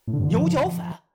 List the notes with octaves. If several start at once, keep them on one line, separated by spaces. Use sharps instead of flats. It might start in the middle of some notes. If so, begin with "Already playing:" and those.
A2
D3
G2
D3
F3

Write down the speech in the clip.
牛角粉？